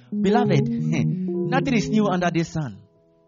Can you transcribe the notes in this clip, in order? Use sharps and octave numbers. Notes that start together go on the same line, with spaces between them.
G#3
G#4
C#3
A#3
D#3
D#3
F#3
F4
D#3
C4
G#4
F#3
F#3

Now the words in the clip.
beloved, nothing is new under the sun.